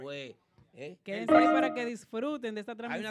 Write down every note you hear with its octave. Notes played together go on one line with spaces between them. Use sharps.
D#4 D#5 F5